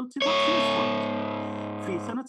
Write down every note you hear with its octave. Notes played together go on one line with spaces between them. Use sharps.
G#2 C#5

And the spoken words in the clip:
الاتفاق سيسقط. في سنة